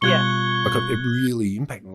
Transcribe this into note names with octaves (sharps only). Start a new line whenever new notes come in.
B2 G3 F4 C#6 F#6 G#6 G7